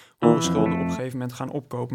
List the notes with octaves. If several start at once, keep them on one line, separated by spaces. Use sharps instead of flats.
A#2 E3
F2
A2
A3